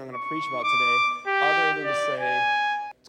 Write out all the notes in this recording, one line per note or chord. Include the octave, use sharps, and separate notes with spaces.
C#6
D6
G4
D5
G#5